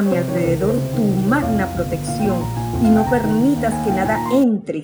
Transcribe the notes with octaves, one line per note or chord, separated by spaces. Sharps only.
C#5
C3 C5
D#3 C#5
C5
C#2 A#4
C#2 A#4
C5
C3
D#3
C2 G4
C2 C#5
F2 F5
C3
G1
G1
A#2 F5
A#1 G5
C6
A#1 A#5
A#2 G#5
F2
F5
C3
G5
G1 A#5
D#3
D#3
D#2
D#2 G#5
D#3 G5
A#2 G#5
A#5
C6